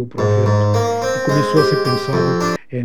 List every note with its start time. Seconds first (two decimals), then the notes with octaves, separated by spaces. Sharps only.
0.18 G#2
0.46 G#2
0.74 A#3
1.02 C4
1.29 G#3
1.57 G4
1.85 G4
2.13 F2
2.41 D4